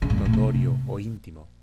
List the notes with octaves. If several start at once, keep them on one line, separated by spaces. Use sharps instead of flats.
C#3
G#2
F#2
A2
C3